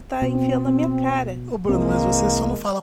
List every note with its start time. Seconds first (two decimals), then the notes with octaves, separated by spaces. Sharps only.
0.22 B2 C4
1.69 C2 E3 G#3 A#3 C4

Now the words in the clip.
tá enfiando na minha cara. Ô Bruno, mas você só não fala